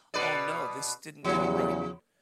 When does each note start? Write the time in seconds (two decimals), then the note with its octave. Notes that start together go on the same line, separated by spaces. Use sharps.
0.14 B2 B4 D5
1.24 E2 C#3 F3 G3